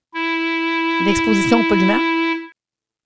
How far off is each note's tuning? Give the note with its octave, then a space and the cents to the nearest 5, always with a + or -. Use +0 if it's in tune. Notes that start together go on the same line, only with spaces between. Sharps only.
E4 +0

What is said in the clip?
L'exposition au polluant?